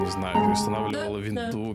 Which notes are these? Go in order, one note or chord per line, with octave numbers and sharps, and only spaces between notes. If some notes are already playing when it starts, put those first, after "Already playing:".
Already playing: G4 A#5
G#3 A#5